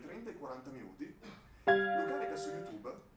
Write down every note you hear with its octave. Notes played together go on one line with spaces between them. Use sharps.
G3 F5 G#6